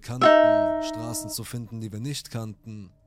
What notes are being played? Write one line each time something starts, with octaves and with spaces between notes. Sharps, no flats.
D#4 F4 E5